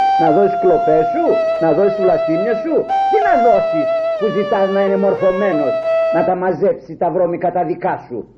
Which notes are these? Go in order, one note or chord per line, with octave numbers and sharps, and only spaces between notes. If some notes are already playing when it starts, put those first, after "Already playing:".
Already playing: G5
F5
E5
E5
G5
F5
E5
D5
A#4
C#5
E5
E5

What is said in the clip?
να δώσεις κλοπές σου να δώσεις βλαστήμια σου; Τι να δώσεις που ζητάς να είναι μορφωμένος να τα μαζέψει τα βρώμικα τα δικά σου;